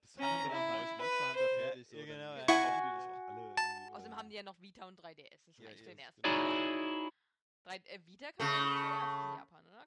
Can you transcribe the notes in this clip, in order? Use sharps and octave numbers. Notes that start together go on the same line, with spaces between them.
C#4 A#5
E4
B4
C5
E4 F#4 G#5 C#6
A5
D#4 E4 F#4 G#4 C#5 D5
C#3 A3